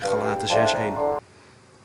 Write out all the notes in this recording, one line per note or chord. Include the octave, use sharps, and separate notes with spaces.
G2 F5
G5
F3 A3 D4 A5
A#5
D3 C6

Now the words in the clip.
Galaten 6:1.